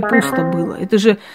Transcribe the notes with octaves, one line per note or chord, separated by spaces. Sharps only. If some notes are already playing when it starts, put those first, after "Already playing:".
G#3
C4
C#3
C4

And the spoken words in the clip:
пусто было. Это же,